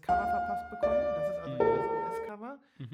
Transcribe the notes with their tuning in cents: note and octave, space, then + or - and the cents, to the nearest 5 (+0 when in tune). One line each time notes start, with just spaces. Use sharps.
F5 +25
D5 +5
A4 +45